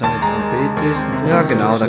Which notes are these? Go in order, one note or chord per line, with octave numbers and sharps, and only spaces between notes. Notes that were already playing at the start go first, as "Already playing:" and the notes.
D#2 A5
G#3 A#5
G#3
G#3
D#2
C4
C3
D#3
D#3